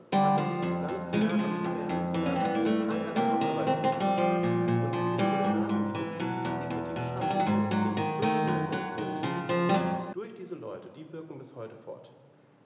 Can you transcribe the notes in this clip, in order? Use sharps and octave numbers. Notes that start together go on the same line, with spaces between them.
D3 G3
F3
F2
F2
C#3 G#3
A3
G#3
F3
F2
F2
E3
C#4
C4
G2 B3
A#3
G2 A3
E3
C3 A#3
D#3
F2 C4
C4
F2
G3
F3
A#2
A#2
F3
E3 G3
G#2
G#2
E3
B2 F#3
E2
E2
B2
D#3 F#3
G3
F#3
G#2
G#2 F#3
D#3
D#3 A3
F#2
F#2 F#3
D#3
C#3 F3
F3
G3
F2 F#3